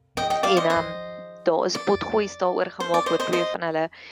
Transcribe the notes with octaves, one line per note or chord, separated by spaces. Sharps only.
D#5 G5
D#5 G5
D5 F5
C5 D#5
C5 D#5
D5
C5
D5
C5 D#5
C5 D#5
C5 D#5